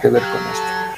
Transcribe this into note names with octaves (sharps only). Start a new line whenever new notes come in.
F#3 G4 F5
A4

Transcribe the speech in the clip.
que ver con esto.